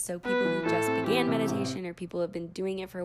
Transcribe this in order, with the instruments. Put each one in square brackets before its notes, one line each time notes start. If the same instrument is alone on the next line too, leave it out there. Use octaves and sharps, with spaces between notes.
[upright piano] B3 [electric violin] B4
[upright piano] E3
[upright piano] A2 [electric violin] A4
[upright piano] C4
[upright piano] E3 [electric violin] G4
[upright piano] C3
A1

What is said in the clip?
So, people who just began meditation or people who have been doing it for a